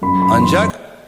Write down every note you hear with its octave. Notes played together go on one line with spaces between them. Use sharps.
F#2 B5
B5
E3
C6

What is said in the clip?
Ancak